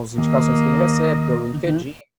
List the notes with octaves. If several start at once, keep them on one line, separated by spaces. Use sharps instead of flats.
D#2 A#3 D#5